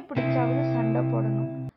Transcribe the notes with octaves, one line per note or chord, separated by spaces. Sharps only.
C3 E4